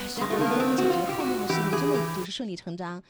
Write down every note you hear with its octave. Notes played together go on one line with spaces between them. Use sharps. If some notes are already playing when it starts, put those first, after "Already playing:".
Already playing: B3
G2
G#3
A3
D#3 A#3
B3
G#2 C4
G#2 F#4
F4
G#2 G4
F#4
G#2
E3 G4
E3 G#4
E3 G4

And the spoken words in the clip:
然后你再去解决后面的事情，真的就是顺理成章。